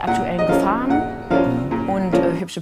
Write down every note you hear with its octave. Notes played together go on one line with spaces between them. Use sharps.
A#2 F#5
D#5
F3 A#3 C#4 F4 F5
A#2 F#5
F3 A#3 C#4 F4 F5
A#2
F3 A#3 C#4 F4